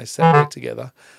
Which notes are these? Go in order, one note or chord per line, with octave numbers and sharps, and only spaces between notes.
E3
D3